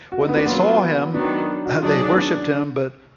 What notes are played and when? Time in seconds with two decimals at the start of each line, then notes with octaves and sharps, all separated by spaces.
0.12 F#4
0.20 D#4
0.28 B3
0.37 D4
0.46 F#3 A#3 B3 F4
1.14 D#3 F#3 B3 D4
1.65 F#4
1.73 F4
1.83 F#3 D4 D#4 G#4 D5
2.12 B3
2.16 D4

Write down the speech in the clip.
When they saw him, they worshipped him, but